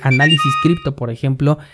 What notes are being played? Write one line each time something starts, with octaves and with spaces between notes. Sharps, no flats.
D7
A#6
F7
D#6